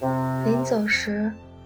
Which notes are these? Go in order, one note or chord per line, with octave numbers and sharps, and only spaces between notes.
C3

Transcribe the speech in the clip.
临走时，